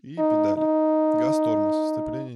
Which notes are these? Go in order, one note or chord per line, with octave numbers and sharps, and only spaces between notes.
D#4
D#4